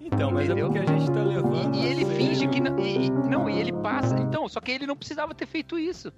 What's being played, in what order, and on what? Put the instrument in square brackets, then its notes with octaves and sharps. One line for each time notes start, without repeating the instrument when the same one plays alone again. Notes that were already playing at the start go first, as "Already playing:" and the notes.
[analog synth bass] G#2 [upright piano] C4
[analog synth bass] G2 [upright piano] F4
[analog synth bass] G#2 [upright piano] G3
[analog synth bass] C#3
[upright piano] A#2 [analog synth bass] D#3
[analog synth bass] D#3 [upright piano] C#4
[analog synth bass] C#3 [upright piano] F4
[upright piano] G3
A#2
C#4
F4
G3
C3
C#4
F4
G3
C3
C#4
G#2
F3
G#2
C4
[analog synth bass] A#2
[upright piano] G#2 [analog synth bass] C3